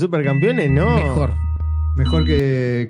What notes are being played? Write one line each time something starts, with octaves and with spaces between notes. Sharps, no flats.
E3
D#2
D#2
D#2
B3